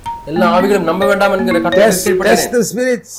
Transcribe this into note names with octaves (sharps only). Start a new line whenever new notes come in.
A#5
A3
C4
C#5
C#5
A#3
E4
C#5
F#4
F5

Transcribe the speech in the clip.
எல்லா ஆவிகளும் நம்ப வேண்டாம் என்கிற கட்டளை Test, கீழ்ப்படுகிறேன் test the spirits.